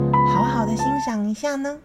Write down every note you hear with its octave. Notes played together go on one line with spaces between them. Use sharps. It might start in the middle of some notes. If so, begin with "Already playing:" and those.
Already playing: C#2 C#3 F3 G#3 B3
B5
A#5
A5